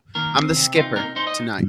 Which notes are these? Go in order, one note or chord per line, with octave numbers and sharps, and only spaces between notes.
D#3 A#3 A#4
C4
C3
D#4 F4
A#3 D#4 A#4
D#4 C5
D#5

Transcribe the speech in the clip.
I'm the skipper tonight.